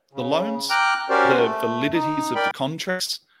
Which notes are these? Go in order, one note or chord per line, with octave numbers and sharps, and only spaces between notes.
C#3
G5 A#5 D6 F6 F#6
C#4 F#4 G4 A#4 C5 D5
A3
D#4
A#4 D5 G5 B5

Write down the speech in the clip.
the loans, the validities of the contracts